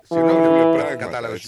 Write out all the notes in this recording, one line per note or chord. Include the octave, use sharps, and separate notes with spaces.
E3